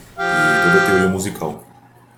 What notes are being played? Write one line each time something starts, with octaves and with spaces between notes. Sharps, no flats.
F3 G4 F5